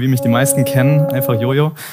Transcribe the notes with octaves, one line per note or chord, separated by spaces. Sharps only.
C#4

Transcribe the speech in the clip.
wie mich die meisten kennen, einfach Jojo,